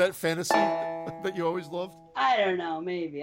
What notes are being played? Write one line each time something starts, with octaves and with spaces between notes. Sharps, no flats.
E3 A5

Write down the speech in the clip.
that fantasy that you always loved. I don't know, maybe.